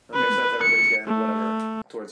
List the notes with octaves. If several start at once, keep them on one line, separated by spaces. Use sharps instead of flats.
B4
C#7
A3